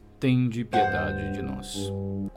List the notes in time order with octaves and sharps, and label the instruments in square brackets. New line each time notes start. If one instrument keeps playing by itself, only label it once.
[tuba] G2 [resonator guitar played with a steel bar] C5 F#5
[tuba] G2